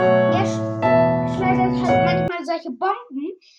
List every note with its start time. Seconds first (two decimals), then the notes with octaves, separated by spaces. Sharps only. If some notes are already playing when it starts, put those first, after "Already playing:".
Already playing: B2 F#3 A3 C#5 F#5
0.29 A2 A3
0.82 E2 B2 B3 E5 A5
1.36 C#2 B2 B3
1.88 E2 B2 A3 C#5 F#5